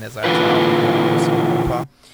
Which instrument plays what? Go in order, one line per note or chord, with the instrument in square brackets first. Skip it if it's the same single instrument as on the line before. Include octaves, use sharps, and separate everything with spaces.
[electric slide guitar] A#2 D3 E3 F4 B4